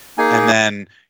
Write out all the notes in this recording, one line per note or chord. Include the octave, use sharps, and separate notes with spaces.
A#3 D#4 G#4 G#5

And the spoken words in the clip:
and then